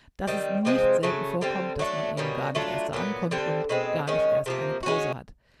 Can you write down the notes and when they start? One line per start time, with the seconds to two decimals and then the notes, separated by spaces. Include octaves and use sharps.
0.27 D#3 G3 C4
0.65 C3 F3 G#3 C4
1.03 C#3 F#3 A3 C#4
1.41 D3 G3 C4
1.79 F#3 A3 D4
2.17 B2 G3 A#3 C#4
2.55 F#3 A3 D4 F4
2.93 A#2 F#3 B3
3.31 D3 G3 C4
3.69 B2 G#3 C4
4.07 D#3 G#3 C#4
4.46 C3 F3 A#3
4.83 G#3 C#4 F#4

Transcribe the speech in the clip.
dass es nicht selten vorkommt, dass man eben gar nicht erst da ankommt und gar nicht erst eine Pause hat.